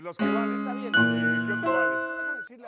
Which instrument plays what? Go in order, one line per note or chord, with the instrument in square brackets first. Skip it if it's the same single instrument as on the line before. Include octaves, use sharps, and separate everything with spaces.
[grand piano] G#3 C#4
[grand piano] A#2 E3 [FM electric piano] F#6
[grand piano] E4 C5